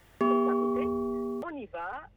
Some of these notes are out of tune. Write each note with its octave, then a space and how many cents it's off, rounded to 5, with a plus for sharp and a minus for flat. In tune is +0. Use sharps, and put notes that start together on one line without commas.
B3 -45 G4 +30 C#6 +45